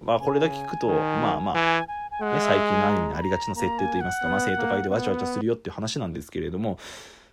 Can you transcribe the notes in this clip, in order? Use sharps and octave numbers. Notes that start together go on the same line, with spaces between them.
C#3 G#5
D#3
E3 G#5
G#5
G#5
G#3 F#5
E5
G#5
A#5
B5
A#5
A#3 A#5
G#5
F#5
B3
A#3
B3 F#5
F#5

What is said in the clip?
まあ、これだけ聞くと、まあまあ、ね、最近のアニメにありがちな設定といいますか、まあ、生徒会でわちゃわちゃするよっていう話なんですけれども、